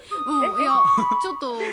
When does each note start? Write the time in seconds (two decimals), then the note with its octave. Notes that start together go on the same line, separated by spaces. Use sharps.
0.11 D#6
0.69 C#6
0.98 B5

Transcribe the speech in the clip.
うん、いや、ちょっと